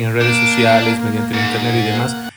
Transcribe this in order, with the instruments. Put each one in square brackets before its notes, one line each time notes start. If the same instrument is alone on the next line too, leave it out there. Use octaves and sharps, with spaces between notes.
[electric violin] A#3 [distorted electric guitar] D4
[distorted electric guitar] G#2
[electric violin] A#3 F#5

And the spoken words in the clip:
en redes sociales, mediante el Internet y demás,